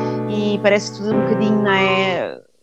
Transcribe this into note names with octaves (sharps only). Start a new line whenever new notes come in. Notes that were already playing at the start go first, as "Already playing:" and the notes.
Already playing: B2 A3 D4
C3 E3 G3 C4
E6
D6
C6